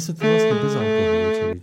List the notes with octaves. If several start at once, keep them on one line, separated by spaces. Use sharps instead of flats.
A3
G#3
A3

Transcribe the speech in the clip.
sme tu vlastne bez alkoholu celý